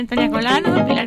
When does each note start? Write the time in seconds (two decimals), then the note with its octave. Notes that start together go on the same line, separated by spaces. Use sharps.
0.17 D4 D#4 A#4
0.34 D5 C#6
0.50 G3
0.65 A#1 B2 A4
0.76 B2 D#4 A#4 D#5 G#5
0.89 C#4 F4 A#5